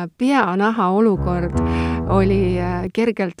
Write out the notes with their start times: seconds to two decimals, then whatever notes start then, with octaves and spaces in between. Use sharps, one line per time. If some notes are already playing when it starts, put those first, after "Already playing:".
1.15 C#2
1.52 E2
2.07 A1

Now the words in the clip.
peanaha olukord oli kergelt